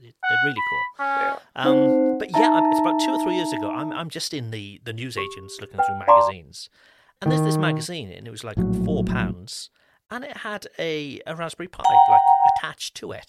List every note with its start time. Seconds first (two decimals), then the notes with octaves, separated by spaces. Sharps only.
0.23 F#5
0.57 B5
0.99 C#4
1.64 C4 D#4 C5 F#5
2.34 D#4 E5 A5 A#5
5.17 G4
5.78 B4 G5
6.08 D5 F5 A5 A#5 C6 D6
7.26 D#3
8.57 A#1 A2 F#3
11.84 F#5 G5 A#5